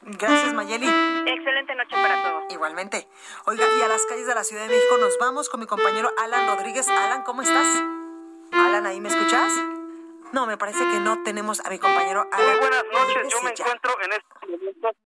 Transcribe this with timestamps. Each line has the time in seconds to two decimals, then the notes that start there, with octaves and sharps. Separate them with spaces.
0.28 D4
0.83 E4
1.93 G4
3.58 A4
4.68 B4
5.78 A4
6.33 G4
6.87 G4
7.43 E4
8.53 F4
9.08 E4
10.73 F4
11.83 G4
12.38 A4
12.93 C5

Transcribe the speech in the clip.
Gracias, Mayeli. Excelente noche para todos. Igualmente. Oiga, y a las calles de la Ciudad de México nos vamos con mi compañero Alan Rodríguez. Alan, ¿cómo estás? Alan, ¿ahí me escuchas? No, me parece que no tenemos a mi compañero Alan. Muy buenas noches, yo me encuentro en este momento